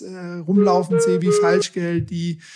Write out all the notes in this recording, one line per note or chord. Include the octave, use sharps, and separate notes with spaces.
G#4
A#4
G#4